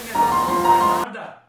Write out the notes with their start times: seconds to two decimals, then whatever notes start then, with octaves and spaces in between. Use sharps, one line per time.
0.15 E2 A#5
0.32 C6
0.48 F3 C6
0.65 A#5
0.80 F3 C6